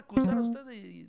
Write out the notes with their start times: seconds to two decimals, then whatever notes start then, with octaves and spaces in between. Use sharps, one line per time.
0.17 C4
0.24 F#3
0.31 A#3